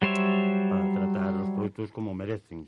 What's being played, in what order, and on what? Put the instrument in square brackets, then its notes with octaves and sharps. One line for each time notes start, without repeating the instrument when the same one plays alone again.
[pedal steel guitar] F#3 G3 C5 C#5 E5